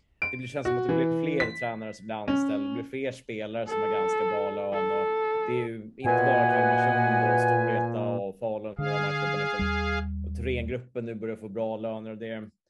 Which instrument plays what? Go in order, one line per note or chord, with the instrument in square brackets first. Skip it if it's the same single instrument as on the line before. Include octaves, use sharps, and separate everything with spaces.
[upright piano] D7
F#4
E3
B6
C#4
[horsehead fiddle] A4
A4
[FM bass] A#2 [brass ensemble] F#4 D#5 F#5 [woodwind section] B4 G#5
[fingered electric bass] D3 [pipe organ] G#4 F5
[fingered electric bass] D#2 G3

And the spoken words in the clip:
det blir, känns som att det blir fler tränare som blir anställda, det blir fler spelare som har ganska bra lön och det är ju inte bara Kalmarsund och Storvreta och Falun och de här klubbarna utan Thorengruppen nu börjar få bra löner och det,